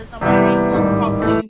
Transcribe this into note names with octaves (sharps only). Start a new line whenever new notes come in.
C3 E3 G3 B3
A1 G#2 D#3 G3
A2 E3 A3